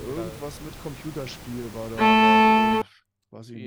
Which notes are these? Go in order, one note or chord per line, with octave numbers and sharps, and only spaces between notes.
A3 A4